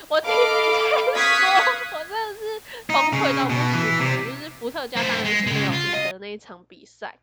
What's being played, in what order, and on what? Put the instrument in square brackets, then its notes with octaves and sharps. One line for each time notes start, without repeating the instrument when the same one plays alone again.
[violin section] A4 D#5 F5 B5 D6
F5 C#6 D#6 F#6 G#6 B6
[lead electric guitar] D#4
C#3
B2
E3
C3
[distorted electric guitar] A3 C4
G#3
C#3 G#3
F4
D#5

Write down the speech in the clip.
我听你在说，我真的是崩溃到不行哎，就是伏特加当然是没有赢得那一场比赛。